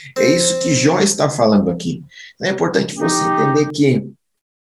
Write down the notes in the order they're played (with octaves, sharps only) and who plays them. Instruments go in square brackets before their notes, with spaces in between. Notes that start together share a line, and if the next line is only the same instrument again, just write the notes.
[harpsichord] C4
[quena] D#4 [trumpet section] G4